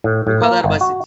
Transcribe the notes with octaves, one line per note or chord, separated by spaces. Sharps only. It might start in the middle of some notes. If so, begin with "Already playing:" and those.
A2
A2
A#3
G1
F#4